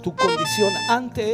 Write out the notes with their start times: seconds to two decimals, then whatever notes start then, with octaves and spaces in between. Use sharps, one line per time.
0.19 C5
0.28 A#4
0.36 D#5
0.45 A5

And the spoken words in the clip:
tu condición ante